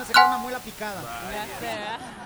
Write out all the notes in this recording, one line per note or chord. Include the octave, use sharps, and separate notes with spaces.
F#5 G#5 C6 F6 F#6